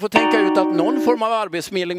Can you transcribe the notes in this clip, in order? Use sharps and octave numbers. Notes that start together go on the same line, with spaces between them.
D#4 F#4 D5 G5 A#5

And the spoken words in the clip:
får tänka ut att någon form av arbetsförmedling